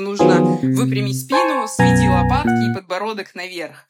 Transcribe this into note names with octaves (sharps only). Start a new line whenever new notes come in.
D#3 F3 F#3 B3 F4 G#4
C3
C5 G#5 A5 C#6
B1 F#2 B3 G#5 A#5
A#2 F#5